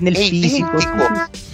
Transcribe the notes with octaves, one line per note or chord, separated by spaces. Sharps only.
E4